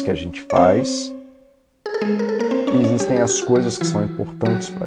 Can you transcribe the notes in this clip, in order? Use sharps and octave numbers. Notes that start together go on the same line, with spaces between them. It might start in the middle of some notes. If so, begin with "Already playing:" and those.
Already playing: C#4 C#5
C#5
C4 C5
G#4
A4
G#3 G#4
A#4
A4
A#3 A#4
C4 C5
C#4 C#5
C#4 C#5
G3 G4
G4
F#4
F4
F#3 F#4
E3 E4
F#3 F#4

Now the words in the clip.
que a gente faz, existem as coisas que são importantes para